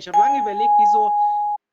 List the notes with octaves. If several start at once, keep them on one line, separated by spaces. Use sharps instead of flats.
G#5